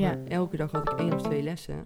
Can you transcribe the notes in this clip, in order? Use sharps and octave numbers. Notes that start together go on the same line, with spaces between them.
C3
A2
G3
G3
E3 A4 D5
C3 A4 D5
A3 D4
C3 G3 C4
E3 A3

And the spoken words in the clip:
Ja. Elke dag had ik één of twee lessen.